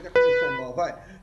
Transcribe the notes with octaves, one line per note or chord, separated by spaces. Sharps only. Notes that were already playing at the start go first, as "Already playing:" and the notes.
B4